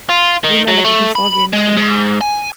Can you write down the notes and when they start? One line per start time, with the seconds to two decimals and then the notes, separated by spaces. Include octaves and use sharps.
0.09 F4
0.44 D#3
0.68 F#3
0.85 A3
1.15 B5
1.53 G#3
1.77 G#2
2.21 G#5